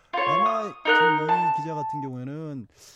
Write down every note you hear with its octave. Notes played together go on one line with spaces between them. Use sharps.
F4 C#5
D#6
D#4 A#4 F#6
A5